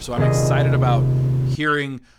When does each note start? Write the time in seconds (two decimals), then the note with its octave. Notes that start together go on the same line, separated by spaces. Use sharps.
0.17 D#1 C3 G#4 D#5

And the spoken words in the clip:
So I'm excited about hearing